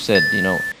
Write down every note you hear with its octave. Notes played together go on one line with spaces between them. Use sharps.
A6